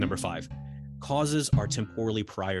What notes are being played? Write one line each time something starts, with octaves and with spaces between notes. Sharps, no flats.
F1 D2 C4
C#2
G1 C3 D#3 E3
F2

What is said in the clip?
number five causes are temporally prior